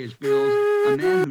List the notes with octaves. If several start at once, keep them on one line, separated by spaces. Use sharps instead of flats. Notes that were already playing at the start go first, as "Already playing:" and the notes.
G#4
F#4